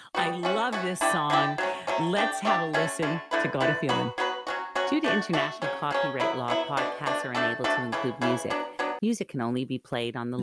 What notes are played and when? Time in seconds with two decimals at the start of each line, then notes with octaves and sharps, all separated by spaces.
0.15 G3 B3 F#4
0.43 A3 C#4 F#4
0.72 A3 C#4 F#4
1.01 D3 A3 E4 G4
1.30 D3 A3 E4 G4
1.58 F#3 A3 C#4
1.87 F#3 A3 C#4
2.16 A3 D4 G4
2.45 A3 D4 G4
2.73 D3 A3 C#4 F#4
3.02 D3 A3 C#4 F#4
3.31 D3 A3 E4 B4
3.60 D3 A3 E4 B4
3.89 F#3 B3 F#4 B4
4.18 F#3 B3 F#4 B4
4.47 F#3 C#4 F#4
4.75 F#3 C#4 F#4
5.04 A3 D4 F#4
5.33 A3 D4 F#4
5.62 C#3 F#3 C#4
5.91 C#3 F#3 C#4
6.20 F#3 B3 E4
6.48 F#3 B3 E4
6.77 B2 A3 D4
7.06 B2 A3 D4
7.35 A3 D4 F#4 A4
7.64 A3 D4 F#4 A4
7.92 C#3 E3 A3 E4
8.21 C#3 E3 A3 E4
8.50 F#3 B3 D4
8.79 F#3 B3 D4